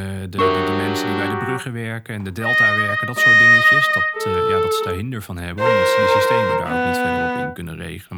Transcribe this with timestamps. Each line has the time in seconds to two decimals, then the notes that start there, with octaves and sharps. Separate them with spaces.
0.39 F#3 D4 F#4 G4 A#4 E5 C#6
2.43 D#5
3.18 D#5
4.17 A4
5.59 A#4 C5
6.66 B3